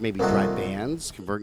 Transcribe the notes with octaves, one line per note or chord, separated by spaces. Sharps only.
C2 A#2 A3 D#4 F#4